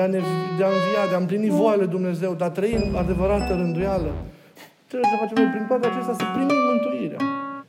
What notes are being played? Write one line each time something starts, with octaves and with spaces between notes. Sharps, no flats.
F#4
C#5
D4
G1 C2 G3 D#7
B3 E7
C2
G#1 E2
G#5
C4
F#3
F#3
D5
C#4